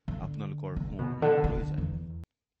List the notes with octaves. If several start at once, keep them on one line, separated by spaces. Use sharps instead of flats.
D3
D3
B2
D3
D3
E2